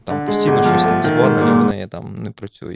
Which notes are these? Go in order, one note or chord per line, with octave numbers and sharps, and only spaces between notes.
D3
G#3
G1
F3
A3
D#3
G#2
A#2